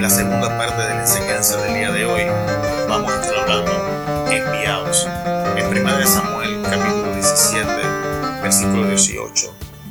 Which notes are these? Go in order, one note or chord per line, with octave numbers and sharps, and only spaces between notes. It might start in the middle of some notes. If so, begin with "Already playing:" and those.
Already playing: G2
A#2
A#2
A#2
A#2
A#2
G3
A#4
G#2 C5
G#2
A#4
A#3
F3
F3
G#2
D3 C5
D5
D3 A#4
C5
G#3 G#4
C4 G4
F4
C4
G4
F2 A#4
G#4
G3 D5
D3
D3
C4 C5
D3
D3
F3
F3
F3
G2 D#5
D5
G2
C5
F3 G#4
G#3 G4
G#3
G#3
G2 A#4
G#4
G4
G#3
G#4
G2
D3 D5
A#4
G#3
D#4
D3
F4
D3 G4
D3
C4
G2
G2
G2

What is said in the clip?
la segunda parte de la enseñanza del día de hoy vamos a estar hablando enviados. En 1 Samuel capítulo 17 versículo 18